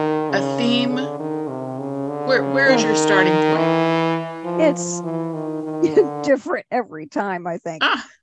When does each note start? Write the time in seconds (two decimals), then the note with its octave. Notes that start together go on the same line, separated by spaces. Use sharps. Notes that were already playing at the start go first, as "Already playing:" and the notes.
Already playing: D#3
0.30 C#3
0.89 D3
1.19 D#3
1.49 C3
1.78 C#3
2.08 D3
2.38 C#3
2.67 D#3
3.56 E3
4.44 F3
4.74 F3
5.03 E3
5.33 D#3
5.63 D#3
5.93 D3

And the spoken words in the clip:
a theme? Where where is your starting point? it's different every time i think ah.